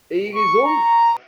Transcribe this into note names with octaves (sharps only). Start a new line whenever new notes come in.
C#6
A#5